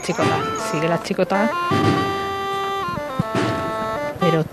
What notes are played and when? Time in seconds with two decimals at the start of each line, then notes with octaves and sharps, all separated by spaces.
0.20 G4
0.40 A4
0.59 A3
1.34 D4
1.52 F4
1.71 G4
1.83 G4
1.96 G4
2.83 F4
2.96 D4
3.09 C4
3.22 A3
3.96 D4
4.21 G4